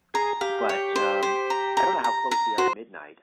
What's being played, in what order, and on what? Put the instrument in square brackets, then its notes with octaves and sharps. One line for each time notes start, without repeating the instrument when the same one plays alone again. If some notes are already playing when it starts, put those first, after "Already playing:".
[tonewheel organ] G#4 [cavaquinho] A#5
[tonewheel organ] G4 [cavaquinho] F5
[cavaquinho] C#5
C5
C5
A#5
A#5
A#5
A#5
[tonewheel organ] F#4 [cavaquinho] C5